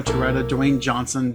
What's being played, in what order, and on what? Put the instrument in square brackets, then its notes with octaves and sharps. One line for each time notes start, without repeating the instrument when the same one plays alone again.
[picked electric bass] B1 [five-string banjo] A#3 E4 A4